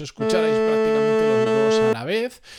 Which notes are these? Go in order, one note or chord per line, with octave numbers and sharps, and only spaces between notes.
A3
A3